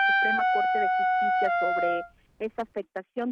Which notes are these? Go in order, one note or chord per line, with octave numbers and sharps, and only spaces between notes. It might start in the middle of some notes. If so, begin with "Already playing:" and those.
Already playing: G5
F#5
F5